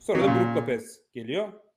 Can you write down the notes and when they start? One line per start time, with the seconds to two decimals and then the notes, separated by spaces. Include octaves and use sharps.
0.15 F#3
0.21 C#3
0.28 A#2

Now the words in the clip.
Sonra da Brook Lopez geliyor.